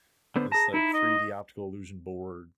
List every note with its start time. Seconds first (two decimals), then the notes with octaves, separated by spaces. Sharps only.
0.36 D3 B3 C5
0.52 G#4 A5 A#5
0.74 D#4 E4
0.93 D#5